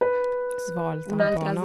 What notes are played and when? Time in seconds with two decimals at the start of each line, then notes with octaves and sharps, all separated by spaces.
0.01 B4
1.20 D#5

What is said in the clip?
svolta. Un'altra un no?